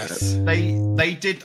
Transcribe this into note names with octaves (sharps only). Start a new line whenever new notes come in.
G2
G#2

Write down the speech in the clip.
Yes, they they did.